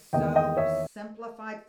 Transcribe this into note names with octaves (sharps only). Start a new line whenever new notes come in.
E2 D#3 A#3 D#5 G5
D#5 G5
C#5 E5